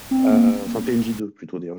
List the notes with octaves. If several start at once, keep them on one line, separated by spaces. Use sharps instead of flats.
C4
A#3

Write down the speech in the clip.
Enfin, PNJ2 plutôt, d'ailleurs.